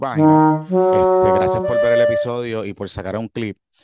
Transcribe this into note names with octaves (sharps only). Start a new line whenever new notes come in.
D#3
F#3
D5